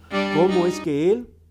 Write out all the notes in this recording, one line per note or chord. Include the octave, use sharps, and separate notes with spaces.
G3 D4 D5
D#4